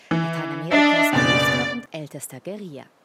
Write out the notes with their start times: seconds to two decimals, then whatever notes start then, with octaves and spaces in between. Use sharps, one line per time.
0.11 E3
0.71 D4 D#5 E5
1.13 F#1 B2 D5